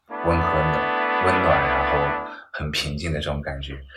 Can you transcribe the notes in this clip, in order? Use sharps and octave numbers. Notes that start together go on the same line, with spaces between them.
A3 B3 D4 E4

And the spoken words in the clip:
温和的温暖，然后很平静的这种感觉。